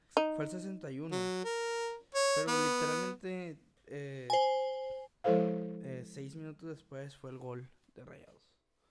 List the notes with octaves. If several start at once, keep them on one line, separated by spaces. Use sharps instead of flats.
D#4
F#3
A#4
C#5
B3
C5 G#5
F3 G#3 E4 A4 C5 F5